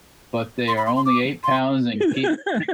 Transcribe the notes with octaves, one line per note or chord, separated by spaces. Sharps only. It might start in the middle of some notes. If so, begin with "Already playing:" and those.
C6
B5
C6
C6
D6
C6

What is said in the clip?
but they are only eight pounds and keep